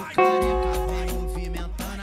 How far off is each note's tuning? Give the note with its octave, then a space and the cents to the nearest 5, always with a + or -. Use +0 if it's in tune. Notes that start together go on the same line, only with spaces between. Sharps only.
F#4 +0 C5 +0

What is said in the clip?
careca. Vem movimentando